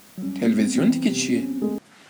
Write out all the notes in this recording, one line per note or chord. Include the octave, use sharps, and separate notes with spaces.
F#3
G3 C#4
B3
G#3
C4
E3 C4
C3
C#4
G#3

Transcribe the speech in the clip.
تلویزیون دیگه چیه؟